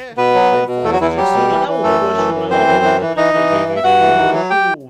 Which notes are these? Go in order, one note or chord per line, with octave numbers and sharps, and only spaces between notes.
B2 B3 B4
F#3
B2
B2
E2 A3 A4
F#3 F#4
E2 E3 E4
F#3 G3 G4
B2
E3
E3
F#2 A3 A4
F#2
E3
F#2
E3 C4 C5
F#2
E3
E3
E3 D#4 D#5
E3
G2
G2
E5
G2 F#4 F#5
E3
D#3
F#3
G4 G5